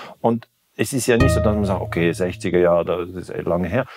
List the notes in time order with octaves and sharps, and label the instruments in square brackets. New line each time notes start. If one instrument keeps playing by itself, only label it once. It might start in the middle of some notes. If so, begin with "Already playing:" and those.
[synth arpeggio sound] E2 [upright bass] A2 [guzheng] D#5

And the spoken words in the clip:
Und es ist ja nicht so, dass man sagt, okay, 60er Jahre, das ist lange her,